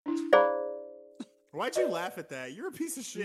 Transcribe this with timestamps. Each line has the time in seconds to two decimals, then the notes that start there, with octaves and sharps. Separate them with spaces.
0.06 D4 E4
0.33 G#4 C5 D5 F5 A#5 B5
1.76 B4 D5 D#5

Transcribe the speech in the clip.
Why'd you laugh at that? You're a piece of shit.